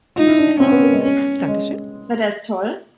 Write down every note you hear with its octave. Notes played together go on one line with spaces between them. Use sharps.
D#4 F4
E4
D4
C4 C#4
B3
A#3
G#3
C#4
G#3